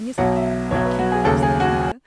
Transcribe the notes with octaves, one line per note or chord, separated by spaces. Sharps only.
B1 B2 F#3 F#5
E5
B1 B2 F#3 C#5
B4
F#4
G#4
D#2 C#3 F#3 A4
G#4
F#4